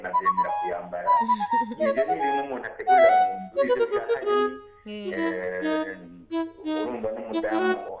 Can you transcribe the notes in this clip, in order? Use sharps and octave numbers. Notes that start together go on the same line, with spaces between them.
B5
C#6
B5
G#5
B5
A#5
B5
G#5
A#5
D#5
C#5
E5
F#5
G#5
F#5
E5
F#5
C#5
B4
A#4
G#4
A#4
F#4
G#4
F#4
E4
D#4
E4
D#4
E4
E4
F#4